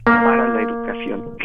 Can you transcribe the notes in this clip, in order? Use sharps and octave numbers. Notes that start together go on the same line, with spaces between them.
A#3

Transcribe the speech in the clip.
para la educación.